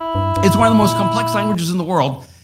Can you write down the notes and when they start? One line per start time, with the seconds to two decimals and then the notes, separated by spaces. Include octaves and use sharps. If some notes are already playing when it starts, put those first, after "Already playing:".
Already playing: E4
0.15 G2
0.37 G2
0.59 A2
0.82 A#2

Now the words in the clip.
It's one of the most complex languages in the world,